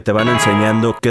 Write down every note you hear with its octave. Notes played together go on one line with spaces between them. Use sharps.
C#5
E4
G#4
A#4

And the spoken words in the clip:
te van enseñando qué